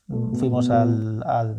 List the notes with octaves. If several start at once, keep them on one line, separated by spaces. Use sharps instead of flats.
A3
B2
B2
B2